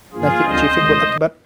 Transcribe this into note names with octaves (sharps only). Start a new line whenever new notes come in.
G2 F3 A#3 F4 G#4
D2 D3 G3 C4 C5 D#5
D2 C3 D#3 G#3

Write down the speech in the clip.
znači fiqhu al-akbar,